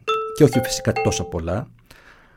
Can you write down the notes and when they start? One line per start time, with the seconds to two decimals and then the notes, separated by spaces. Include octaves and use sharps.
0.08 A4 E6
0.53 C5 G5
0.96 A4 G5